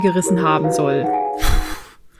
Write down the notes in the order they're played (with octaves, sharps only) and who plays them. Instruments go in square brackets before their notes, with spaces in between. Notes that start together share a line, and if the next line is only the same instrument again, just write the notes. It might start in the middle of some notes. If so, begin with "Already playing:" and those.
Already playing: [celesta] A#5
E4 G4 A#4 C#5
D#4 F#4 B4 F5
D#4 G#4 C#5 F#5
G#5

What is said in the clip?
gerissen haben soll.